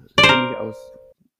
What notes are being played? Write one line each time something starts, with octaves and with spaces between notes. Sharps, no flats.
D5
C5
A#4